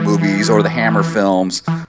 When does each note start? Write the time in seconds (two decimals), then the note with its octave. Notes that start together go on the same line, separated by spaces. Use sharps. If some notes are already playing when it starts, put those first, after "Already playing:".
Already playing: E3
1.68 E3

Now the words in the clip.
movies or the Hammer films